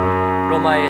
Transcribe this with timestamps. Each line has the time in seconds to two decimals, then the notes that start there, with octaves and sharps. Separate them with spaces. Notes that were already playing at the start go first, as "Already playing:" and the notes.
Already playing: F#2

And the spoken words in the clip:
로마의